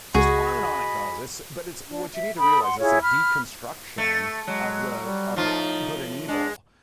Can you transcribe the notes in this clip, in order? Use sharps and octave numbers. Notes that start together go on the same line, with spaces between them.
C#2 F#4 G#4 D#5 B5
D4
E5
A4 G5 B5 D#6
F#5 C6
E4 F4 G#4 C#5
B5 F6
A3
F#3 G#3
G3
A2 F3 D#4 F4
G#3 D4